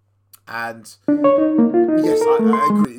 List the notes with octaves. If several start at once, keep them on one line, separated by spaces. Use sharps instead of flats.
D4
C#5
D#4
A#3
F4
D#4
A4
A#4
A3
C6
G#3